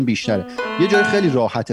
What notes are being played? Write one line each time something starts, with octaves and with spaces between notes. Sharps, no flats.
B3
A3 B4 C6
F#5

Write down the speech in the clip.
بیشتره. یه جای خیلی راحت